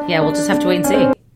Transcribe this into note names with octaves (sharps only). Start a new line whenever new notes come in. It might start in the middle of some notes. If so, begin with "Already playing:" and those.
Already playing: D4
D4
D4
C#4
C4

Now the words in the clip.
Yeah, we'll just have to wait and see.